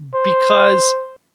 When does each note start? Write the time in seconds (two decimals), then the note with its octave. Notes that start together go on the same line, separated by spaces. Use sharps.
0.14 C5